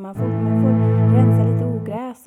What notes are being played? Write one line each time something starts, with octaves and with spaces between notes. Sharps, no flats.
A2 E3 A3